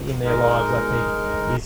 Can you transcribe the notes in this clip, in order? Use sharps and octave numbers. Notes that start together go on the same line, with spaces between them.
G#3 D#4 A#4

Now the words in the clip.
in their lives, I think, is